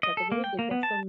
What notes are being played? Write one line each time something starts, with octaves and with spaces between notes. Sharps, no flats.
D#5
A4
A#3
G5
A#3
B3
A5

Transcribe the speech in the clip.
catégorie des personnes